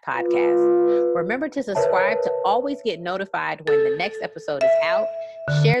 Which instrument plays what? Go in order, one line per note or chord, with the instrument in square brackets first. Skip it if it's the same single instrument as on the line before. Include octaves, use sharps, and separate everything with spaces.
[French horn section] F4 B4
[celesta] A#4 B4 C#5 E5 A5
[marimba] A4
E5
D3